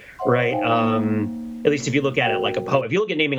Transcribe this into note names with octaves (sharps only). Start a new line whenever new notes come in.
C5 C#5 E5 F#5 C6
D#4 C5 F5 G5 G#5
A#3
F#4 A#4 G5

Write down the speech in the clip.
right? Um, at least if you look at it like a poet, if you look at naming